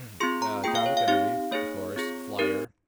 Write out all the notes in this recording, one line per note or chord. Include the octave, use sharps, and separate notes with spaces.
C4 F4 G#4 C6
A#5
A#3 F4 G#4 G5
F5
C#5
F5
C4 D#4 G4 F5
A#3 D#4 G#4 C#5
C4 F4 G#4
C4 D#4 G4 A#4